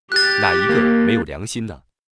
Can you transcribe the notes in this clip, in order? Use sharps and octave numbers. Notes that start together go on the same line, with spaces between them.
G4 F#6 A6
A#3